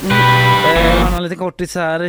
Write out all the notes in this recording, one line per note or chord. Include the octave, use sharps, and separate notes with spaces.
B2 G4 B4 B5
G1 A#2 E3